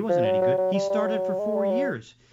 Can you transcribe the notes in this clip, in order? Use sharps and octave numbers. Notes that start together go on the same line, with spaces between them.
F3
F#3
F#3
F#3
G3
G3
F#3
G#3
G3
F#3